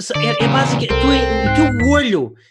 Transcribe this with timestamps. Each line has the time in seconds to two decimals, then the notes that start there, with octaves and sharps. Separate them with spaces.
0.15 D3 D5
0.40 E2 A#2 C#3
0.90 C2 C4 A4 A#4
1.44 G#2 F#6 C7
1.80 E2 B6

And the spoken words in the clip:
é, é. Tu, em- o teu olho